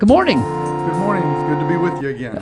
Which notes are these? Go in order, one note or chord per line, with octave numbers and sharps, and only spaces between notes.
D3 C4 F4 A#5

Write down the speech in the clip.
Good morning. Good morning. It's good to be with you again.